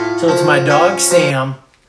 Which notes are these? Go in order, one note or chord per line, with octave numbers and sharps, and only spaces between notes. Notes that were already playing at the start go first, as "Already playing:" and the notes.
Already playing: A2 F4
F3
C#4
F3